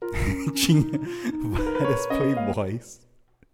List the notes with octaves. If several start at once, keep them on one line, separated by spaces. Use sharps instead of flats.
F4 A#4
F4
C#4
C#4
D#4
F4
D#4
F4
D#4 B4
A#4
B4
C#5
C#4 D#5
A#3 F5